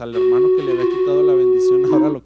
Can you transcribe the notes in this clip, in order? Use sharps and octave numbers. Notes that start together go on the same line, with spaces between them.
F#4
F#4
F4
F#4
F#4
D#4